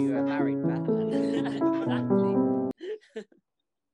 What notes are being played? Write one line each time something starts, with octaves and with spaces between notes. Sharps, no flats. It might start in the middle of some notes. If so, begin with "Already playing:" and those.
Already playing: C#3
C#4
C#3
E3
A3
C#4
C#3
E4
B2
G3
C4